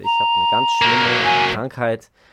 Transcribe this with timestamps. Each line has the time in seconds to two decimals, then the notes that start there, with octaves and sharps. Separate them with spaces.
0.05 A#5
0.82 F#3 A#3
1.24 G#5